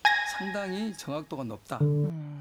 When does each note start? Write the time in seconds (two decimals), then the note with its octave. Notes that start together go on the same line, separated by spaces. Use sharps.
0.05 G#5 G#6 A#6
1.81 D3